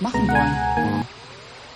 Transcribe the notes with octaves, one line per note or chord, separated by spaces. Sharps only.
C#2 B2 G#3 B3 A#5
F#5
G#5
D#3 A#3 G#5